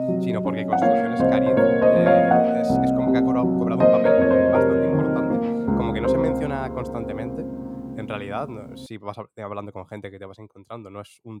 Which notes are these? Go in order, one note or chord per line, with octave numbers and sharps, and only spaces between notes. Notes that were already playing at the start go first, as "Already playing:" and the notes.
Already playing: C3 D#5
F#3
C#4
F#5
A#3 C#5 F5
C2 C5 D#5
C5
A#2 A#4 C#5
C5 D#5
F3
C#5 F5
A#3 D#5 F#5
C2
C3
F#3
A#3 C5 D#5
A#4 C#5
F2 C#5
C5
C3 A#4
D#3
A#3
C#2
C3 C5